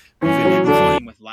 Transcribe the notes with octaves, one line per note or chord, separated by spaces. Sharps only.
E3 C#4
F#3
D3 D4